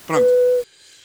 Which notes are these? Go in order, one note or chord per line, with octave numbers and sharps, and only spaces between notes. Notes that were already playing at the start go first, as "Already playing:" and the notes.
B4